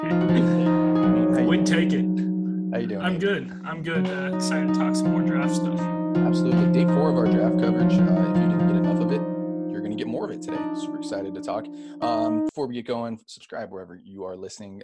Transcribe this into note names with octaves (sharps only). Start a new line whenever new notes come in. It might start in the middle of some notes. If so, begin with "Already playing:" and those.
Already playing: D#4
F3 F4
F#4
F3 F4
D#4
G#4
F#3 F#4
F#3 F#4
D#4
D#4
F3 F4
D4
D#4
F3 F4
F3 F4
D#4
F#3 F#4
F#3 F#4
F3 F4
F3 F4
D#4
F3 F4
D#4
F3 F4
D4
D#4
D#4
D4
D#4